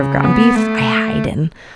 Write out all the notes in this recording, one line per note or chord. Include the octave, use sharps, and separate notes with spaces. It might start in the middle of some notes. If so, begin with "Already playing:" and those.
Already playing: C#3
B3
A3